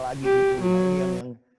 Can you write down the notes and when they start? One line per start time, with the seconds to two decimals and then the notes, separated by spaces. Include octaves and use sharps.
0.24 G4
0.62 F#3